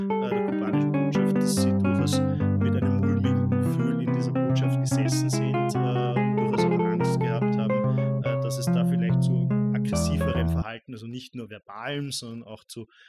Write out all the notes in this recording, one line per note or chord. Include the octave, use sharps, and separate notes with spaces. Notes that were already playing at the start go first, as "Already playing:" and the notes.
Already playing: G3
A4
G3 G#4
D4
D#4
D#4
D3 D4
C#4
G3 B3
B3
G2 C4
C#4
D3
C4
G2 B3
A#3
G2 B3
A#3
C3 B3
B3
E3
A#3
C3 B3
C4
C3
C#4
C3 C#4
E4
D#4
G#3 E4
F4
C3 F#4
F#4
G#3 G#4
A4
A#4
F3 A4
G#4
A4
C3 A#4
A4
G#3 G#4
C5
C3
C#5
C3 C#5
F3
C3
G#3
E2 D5
C#5
E2